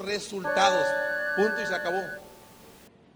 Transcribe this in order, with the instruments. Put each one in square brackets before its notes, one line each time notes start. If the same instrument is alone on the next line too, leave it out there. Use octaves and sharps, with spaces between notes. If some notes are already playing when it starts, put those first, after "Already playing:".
[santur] D4 C#5 [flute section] D5 F#6 G#6